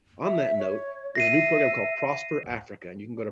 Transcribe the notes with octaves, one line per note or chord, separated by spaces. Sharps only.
E5
C#5
E5 A#6 C7 D#7